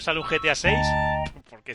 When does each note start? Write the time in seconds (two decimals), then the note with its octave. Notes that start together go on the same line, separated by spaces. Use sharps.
0.21 C#6 E6
0.66 D2 D#5 G5 A5 A#5